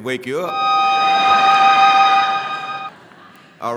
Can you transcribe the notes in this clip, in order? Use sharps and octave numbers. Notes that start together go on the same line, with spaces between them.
G5 D#6